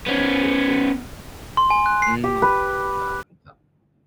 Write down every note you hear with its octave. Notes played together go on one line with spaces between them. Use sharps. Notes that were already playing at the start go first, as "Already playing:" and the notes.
B3 C#4
C6
G#5
F#6
C7
G4
B4